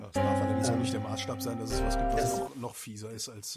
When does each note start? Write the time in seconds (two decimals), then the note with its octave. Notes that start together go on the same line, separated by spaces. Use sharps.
0.16 G2 C4 C#4 C5 F#5
1.70 D1 C3 G3 A#3